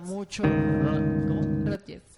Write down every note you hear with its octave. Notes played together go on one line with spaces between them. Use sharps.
G1 C#2 D#3